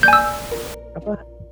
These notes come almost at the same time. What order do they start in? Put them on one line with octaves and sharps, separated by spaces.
G6 G#5 E6